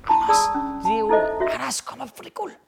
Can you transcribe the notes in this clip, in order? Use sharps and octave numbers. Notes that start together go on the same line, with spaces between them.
E4 A5 C6
G#4 D5 A5 B5 D#6 E6
C#4
A5
D#4 E4 A4 C5 D#5 E5
F#4 C#5 E5